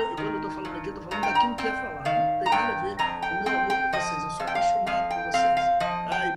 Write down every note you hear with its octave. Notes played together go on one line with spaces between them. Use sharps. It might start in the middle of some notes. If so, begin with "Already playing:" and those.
Already playing: C4 A#5
D#3
G2
G2 A#5
G5
A#5
C4 G5
D#3 F5
A#5
G2 G5
F2 A#5
G5
C4 G5
G5
F3 D#5
F2 F5
G5
F5
F2 F5
G5
C4 F5
F5
F3 D#5
G5